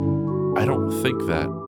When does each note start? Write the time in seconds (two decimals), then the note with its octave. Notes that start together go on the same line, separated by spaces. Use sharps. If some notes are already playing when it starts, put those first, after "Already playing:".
Already playing: G2 D3 G3 C#4 E4
0.28 F#4
0.67 G2 E3 A3 C#4 E4 A4
1.08 G4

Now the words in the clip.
I don't think that